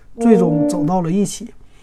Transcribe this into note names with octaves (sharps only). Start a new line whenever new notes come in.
A#3
D4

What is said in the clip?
最终走到了一起。